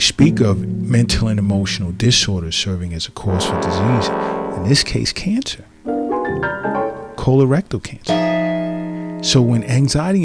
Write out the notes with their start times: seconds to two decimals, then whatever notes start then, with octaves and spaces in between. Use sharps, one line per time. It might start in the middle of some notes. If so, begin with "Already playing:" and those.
0.20 A2 F3 F#3 A3
3.25 C#2 F3 G3 A3
5.85 B3 D4 A#4 F5
6.08 D#4 F#4 G#4 B4 G#5 C6
6.25 D#1 C3 G3 A6
6.43 D5 A#5 B5 F6 G6 A6
6.63 C#3 G#3 D#5 G#5 A5 G6
6.75 A4 C#5 G5 C6 C#6
8.08 F3 D#4 G#4 E5